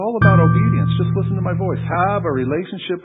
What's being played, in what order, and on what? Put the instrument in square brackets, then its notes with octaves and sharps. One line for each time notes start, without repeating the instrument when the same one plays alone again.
[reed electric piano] D#2 A#2 E3 D6 G6